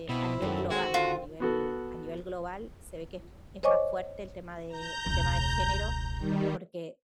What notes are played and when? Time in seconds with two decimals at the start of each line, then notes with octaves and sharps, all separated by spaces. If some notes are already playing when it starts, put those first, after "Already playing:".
0.09 B2 C4 E4 F5 B5
0.42 F#2 D#3 F#3 A4
0.71 G#3 C4 F#4
0.94 D3 F4
1.40 B3 F#4 A4
3.63 C5 C#5 D#5 G#5 C#6 D6
4.68 A#5 G6
5.06 E1 C#2
6.19 D#3 G3